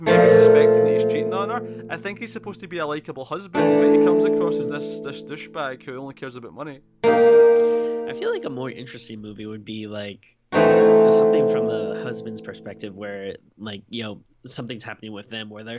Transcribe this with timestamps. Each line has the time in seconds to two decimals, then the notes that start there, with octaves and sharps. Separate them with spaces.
0.06 A#2 F3 A3
3.55 E3 A3 D4
7.04 A#3 D#4 G4
10.52 E3 A3 C4 D#4 F#4